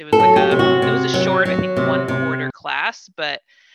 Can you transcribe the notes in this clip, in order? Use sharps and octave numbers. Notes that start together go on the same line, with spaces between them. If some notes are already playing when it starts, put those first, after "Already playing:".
A4
F#3
G4
C3
F#4
C3
F#3
F#3
C3
C3